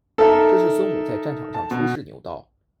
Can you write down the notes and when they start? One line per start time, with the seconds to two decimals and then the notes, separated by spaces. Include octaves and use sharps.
0.18 D#4 A4 A#4 E5
1.54 A5
1.71 B2